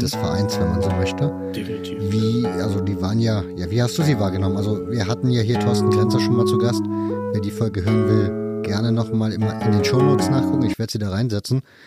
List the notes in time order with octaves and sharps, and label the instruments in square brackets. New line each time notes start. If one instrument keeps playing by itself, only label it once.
[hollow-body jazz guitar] A2 [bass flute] B4
[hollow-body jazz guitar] G#2
E2
F#2
[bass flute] A4
[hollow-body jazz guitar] F#2
[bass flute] A4
[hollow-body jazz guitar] F#2 [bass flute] A4
[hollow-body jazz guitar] G#2 [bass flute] G#4
[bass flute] F#4
E4
F#4
E4
D#4
E4
B4
A4
A4
[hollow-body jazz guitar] A2 [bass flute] F#4
[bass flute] G#4
A4
[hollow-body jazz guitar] A2 [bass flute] A4
[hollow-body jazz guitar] G#2
[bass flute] G#4
[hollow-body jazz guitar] F#2
[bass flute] F#4
[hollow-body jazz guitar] G#2
[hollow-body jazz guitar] F#2 [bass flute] D#4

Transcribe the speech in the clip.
des Vereins, wenn man so möchte. Definitiv. Wie, ja. also die waren ja, ja, wie hast du sie wahrgenommen? Also wir hatten ja hier Thorsten Grenzer schon mal zu Gast. Wer die Folge hören will, gerne nochmal in den Shownotes nachgucken. Ich werde sie da reinsetzen.